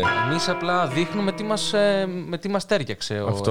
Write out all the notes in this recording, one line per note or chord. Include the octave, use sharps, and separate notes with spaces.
F4 G4 E5 B5 F6 G#6
E3 D#4